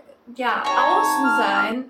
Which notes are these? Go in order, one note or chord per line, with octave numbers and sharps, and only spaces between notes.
C3 D#3 F#4 C#5 A5
F6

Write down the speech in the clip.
ja, außen sein,